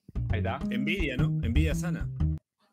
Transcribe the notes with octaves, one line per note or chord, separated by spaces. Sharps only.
A#1
F#2
G#3
E4
D#3
F2
D#2
E3
C3
D#2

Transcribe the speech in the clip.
Ahí está. Envidia, ¿no? Envidia sana.